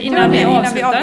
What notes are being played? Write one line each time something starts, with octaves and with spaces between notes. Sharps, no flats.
E3 G3 C4 F#4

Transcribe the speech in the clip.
Innan, vi innan vi avslutar.